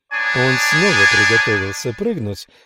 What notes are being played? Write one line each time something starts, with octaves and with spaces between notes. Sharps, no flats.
B3 D4 D#4 C#5 G#5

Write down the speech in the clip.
Он снова приготовился прыгнуть,